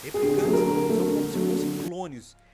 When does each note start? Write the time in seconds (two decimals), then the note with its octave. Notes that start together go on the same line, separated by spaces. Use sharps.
0.14 G#4
0.23 D3 G4
0.38 G#4
0.45 F#3 A3
0.53 A#4
0.68 D3
0.89 F#3 A3
1.11 D3
1.34 F#3 A3
1.56 D3